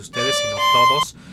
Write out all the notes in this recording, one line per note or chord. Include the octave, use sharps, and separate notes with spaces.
D5
C6